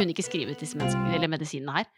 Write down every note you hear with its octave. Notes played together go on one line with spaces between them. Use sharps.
B3
C2 C4 F4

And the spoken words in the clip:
kunne ikke skrive ut disse medisinene her.